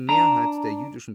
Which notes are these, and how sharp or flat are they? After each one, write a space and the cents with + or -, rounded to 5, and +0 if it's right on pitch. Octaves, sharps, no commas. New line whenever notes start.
D4 +0 A#5 +0